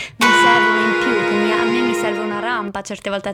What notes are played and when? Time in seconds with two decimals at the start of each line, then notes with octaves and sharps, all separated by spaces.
0.21 G#3 F4 A#4 B4 C#6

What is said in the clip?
mi servono in più, che mi, a me mi serve una rampa, certe volte a